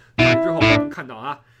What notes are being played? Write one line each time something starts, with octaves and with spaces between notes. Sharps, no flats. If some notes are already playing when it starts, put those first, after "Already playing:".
B2 E4
A2 E4
D4